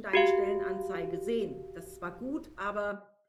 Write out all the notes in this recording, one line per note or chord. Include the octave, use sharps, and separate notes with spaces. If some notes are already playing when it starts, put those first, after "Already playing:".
F#4 G4 F5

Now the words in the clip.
deine Stellenanzeige sehen. Das ist zwar gut, aber